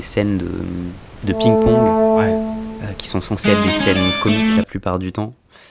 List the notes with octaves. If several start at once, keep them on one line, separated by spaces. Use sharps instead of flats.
A3
G#3
D#4
C#4
D5
A3